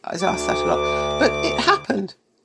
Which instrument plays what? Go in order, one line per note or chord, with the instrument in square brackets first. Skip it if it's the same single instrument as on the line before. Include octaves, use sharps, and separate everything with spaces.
[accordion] D2 D6